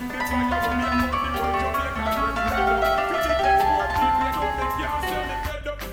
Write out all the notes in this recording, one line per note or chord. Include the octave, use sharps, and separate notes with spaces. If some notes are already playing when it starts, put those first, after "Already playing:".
Already playing: B3
D4
B5
B3
F4 F5
B3
E5
B3
C#4 D5
G4
D5
A3
C#4
A3
E5
C#4
A3 F5
F#5
G4
F5
G4 E5
D4 F5
D4 E5
E5
G4 G#5
G#4 A5
F4
A5
C4
C4
G#4
C4
D4
F#4
D4